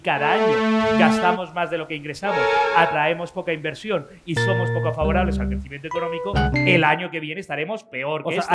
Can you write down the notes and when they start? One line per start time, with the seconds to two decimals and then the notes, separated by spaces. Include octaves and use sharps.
0.13 A3
2.26 A4 A#4 C#5 G#5
4.36 A#2 A#4 A6
5.01 C#2 G3
5.91 B4 B5
6.34 C2 D3 G#3 G#4 F#5 F#6
6.52 C3 D4 C7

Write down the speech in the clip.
cada año gastamos más de lo que ingresamos, atraemos poca inversión y somos poco favorables al crecimiento económico, el año que viene estaremos peor O que sea, este.